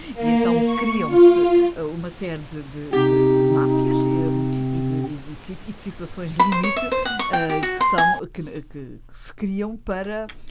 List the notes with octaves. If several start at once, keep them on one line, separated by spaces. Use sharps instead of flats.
A#3
C#6
F4
C3 C4 D#4 G4
B5
C5
C#5
E5
C5
F#5
C#6
G5
G4
F#4
C6
G#5